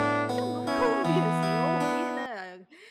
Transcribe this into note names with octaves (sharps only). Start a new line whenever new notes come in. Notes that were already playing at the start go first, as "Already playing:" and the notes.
Already playing: A2 B3 D4
B3
C#4 E4
E3 B3
E4
D4